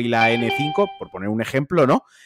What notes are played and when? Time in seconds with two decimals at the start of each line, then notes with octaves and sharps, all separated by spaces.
0.21 G5
0.31 G#5
0.40 G4
0.50 G5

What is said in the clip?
y la N5, por poner un ejemplo, ¿no?